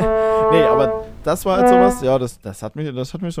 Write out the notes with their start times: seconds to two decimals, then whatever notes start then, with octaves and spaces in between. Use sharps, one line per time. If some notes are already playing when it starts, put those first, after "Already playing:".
Already playing: A3
1.55 B3